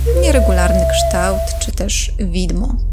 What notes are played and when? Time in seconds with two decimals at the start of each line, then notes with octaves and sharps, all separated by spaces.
0.06 A#4
0.15 C5
0.24 C#5
0.34 E5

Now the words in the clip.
nieregularny kształt, czy też widmo,